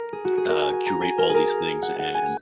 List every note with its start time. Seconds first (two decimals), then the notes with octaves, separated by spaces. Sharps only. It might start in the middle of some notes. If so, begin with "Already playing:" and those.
Already playing: A#4
0.13 G#4
0.25 F#4
0.38 G#4
0.49 A#4
0.62 G#5
0.73 G#5
0.86 A#5
1.02 G#5
1.18 A#4
1.29 G#4 A#4
1.83 F#5
1.99 F#5
2.15 G#5